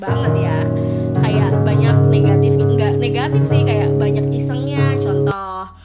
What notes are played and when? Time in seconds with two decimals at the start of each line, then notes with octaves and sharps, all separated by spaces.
0.07 F#2 A#2
0.25 A#2 D#3
1.15 C#3 F#3
1.33 G#2 C#3
1.52 G#2 C#3
1.70 F#2 A#2
1.88 G#2
2.24 G#2
2.60 G#2
3.32 C#3
3.41 D#3
3.50 G#2 C#3
4.76 G#2 C#3